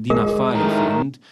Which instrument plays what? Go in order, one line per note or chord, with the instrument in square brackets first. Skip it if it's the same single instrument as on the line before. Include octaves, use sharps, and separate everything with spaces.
[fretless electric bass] G#3 [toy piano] A#4
[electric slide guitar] A2 A3 A#5 [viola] D#3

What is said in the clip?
din afară fiind